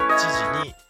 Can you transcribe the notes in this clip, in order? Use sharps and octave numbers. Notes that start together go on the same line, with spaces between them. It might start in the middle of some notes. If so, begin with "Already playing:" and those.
Already playing: A3 C#4 E4 B4 C#5
D#5